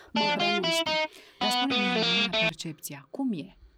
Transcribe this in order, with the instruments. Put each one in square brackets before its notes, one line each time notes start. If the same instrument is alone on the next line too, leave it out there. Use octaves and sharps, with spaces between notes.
[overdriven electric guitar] D4
F4
E4
D#4
B3
B3
A3
A#3
A3